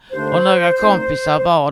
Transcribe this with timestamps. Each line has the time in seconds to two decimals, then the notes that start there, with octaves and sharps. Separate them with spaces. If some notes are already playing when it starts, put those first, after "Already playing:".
0.12 D#2 D3 A3 D4 C5
0.79 A#2 A3 C4 D#4
1.39 C5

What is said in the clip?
och några kompisar var